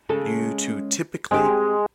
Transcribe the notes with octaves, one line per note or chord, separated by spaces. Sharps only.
C#3 G#3 A4
G#3 C4 G4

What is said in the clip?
you two typically